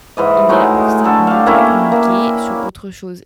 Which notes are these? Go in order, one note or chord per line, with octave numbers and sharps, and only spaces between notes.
G#2 E3 D#5
A2 G#3 D#4 F#4
D3 A4
G4 F5
A3 A#3 C#4 E4
A#3